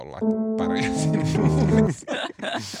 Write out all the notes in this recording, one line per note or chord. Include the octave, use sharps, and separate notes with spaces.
A3
C4
D#3
D#2
A3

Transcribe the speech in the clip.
olla, että pärjää siinä duunissa.